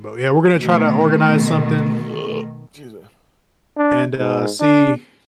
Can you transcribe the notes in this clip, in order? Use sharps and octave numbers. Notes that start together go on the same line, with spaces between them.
B2 D#3 A3
D4
G#2
D4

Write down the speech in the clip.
But yeah, we're gonna try Yeah. to organize something and uh see